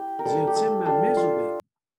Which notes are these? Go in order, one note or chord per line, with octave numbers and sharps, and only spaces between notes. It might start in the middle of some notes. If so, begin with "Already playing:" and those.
Already playing: E4 G4
A#4
G3 A#3 D4 A4
G4
A4
G3 D4 F4 A4
F4